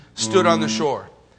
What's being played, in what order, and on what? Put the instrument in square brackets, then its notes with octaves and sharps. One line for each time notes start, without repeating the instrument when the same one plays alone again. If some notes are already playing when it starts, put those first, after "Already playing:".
[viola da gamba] A2